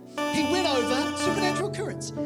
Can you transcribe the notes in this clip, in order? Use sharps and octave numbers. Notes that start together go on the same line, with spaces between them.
D4 D5
D4 D5
D4 D5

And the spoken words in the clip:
He went over, supernatural occurrence.